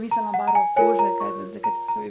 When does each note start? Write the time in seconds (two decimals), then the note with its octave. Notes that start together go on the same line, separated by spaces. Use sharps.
0.11 A#5
0.34 F#5
0.48 A#5
0.55 G#5
0.76 F4 A#4 C#5 G#5
0.99 A#5
1.20 C#6
1.64 A#5
1.88 A#5